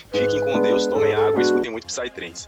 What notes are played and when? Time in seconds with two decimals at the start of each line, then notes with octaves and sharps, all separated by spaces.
0.13 G#2 B4
0.54 G#3 B3 D4
0.95 G#2 A4
1.15 A4
1.36 G#3 B3 D4 F#4